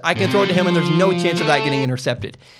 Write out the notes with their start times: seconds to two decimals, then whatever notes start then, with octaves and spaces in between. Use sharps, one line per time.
0.16 A2
0.24 C3
0.38 G3
0.53 G3
0.66 F3
1.37 A3